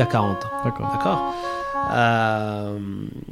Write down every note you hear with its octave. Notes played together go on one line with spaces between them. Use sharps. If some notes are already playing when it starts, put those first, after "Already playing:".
Already playing: F4
C#5
C#4
C#4
F4
C#5
C#4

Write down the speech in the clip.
à 40 ans. D'accord. D'accord? Euh,